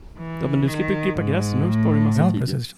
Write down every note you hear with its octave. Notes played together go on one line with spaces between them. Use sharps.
E3
D#3
G#2
A2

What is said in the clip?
ja, men du slipper klippa gräs. Nu har du massa Ja, tid. precis.